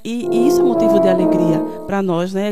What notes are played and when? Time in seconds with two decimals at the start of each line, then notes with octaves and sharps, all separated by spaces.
0.21 C3 E3 A3 F4
0.69 F#2 C#3 F#3 E4
1.17 A#2 F3 A3 D#4